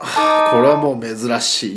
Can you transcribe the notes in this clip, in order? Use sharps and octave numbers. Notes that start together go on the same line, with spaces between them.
D#4 A5 D6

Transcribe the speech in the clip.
これはもう珍しい。